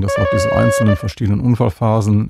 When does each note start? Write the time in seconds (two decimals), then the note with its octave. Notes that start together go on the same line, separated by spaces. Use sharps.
0.08 C#5
0.16 D5
0.25 C#5
0.88 D5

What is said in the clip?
Deshalb diese einzelnen verschiedenen Unfallphasen.